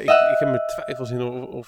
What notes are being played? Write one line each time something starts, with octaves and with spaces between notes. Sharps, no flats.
D#5 E5 F#5 E6